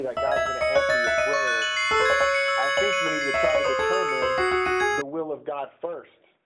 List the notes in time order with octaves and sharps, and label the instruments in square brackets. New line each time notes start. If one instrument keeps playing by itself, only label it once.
[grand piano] E5 [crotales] E6
[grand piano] D#5
[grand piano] E5 [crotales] G#6
[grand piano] E5 [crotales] E6
[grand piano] D#5 [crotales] C#7
[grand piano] C#5 [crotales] F#6
[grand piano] D#5 [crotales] A6
[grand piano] E5 [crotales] F#6
[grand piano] D#5 [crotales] D#7
[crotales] C#6
F#6
F#7
C7
[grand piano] A4 [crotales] E6
[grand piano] C5
[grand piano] C#5 [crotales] G#6
[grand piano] C#5 [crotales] E6
[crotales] C#7
E6
G#6
[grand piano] C#5 [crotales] F#7
[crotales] D#7
E6
C7
[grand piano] E5 [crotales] E6
[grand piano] D#5
[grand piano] C#5 [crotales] F#7
[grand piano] C5 [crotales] D#6
[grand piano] A4 [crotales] G#6
[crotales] D#6
C#7
[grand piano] C5 [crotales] E6
[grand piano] F#4 [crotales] C7
[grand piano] F#4 [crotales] E6
[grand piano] F#4 [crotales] D#7
[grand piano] G#4 [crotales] G#6